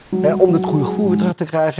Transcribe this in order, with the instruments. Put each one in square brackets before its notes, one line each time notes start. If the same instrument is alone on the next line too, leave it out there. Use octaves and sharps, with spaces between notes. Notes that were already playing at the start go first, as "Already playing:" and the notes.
[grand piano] F#3
F#3
F#3
G#4
G#4
G#2